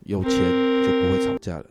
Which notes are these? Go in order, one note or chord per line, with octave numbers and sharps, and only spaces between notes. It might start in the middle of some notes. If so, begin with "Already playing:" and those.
C4 A#4